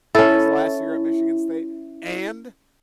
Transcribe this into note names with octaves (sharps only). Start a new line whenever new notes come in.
C#4 E4 A4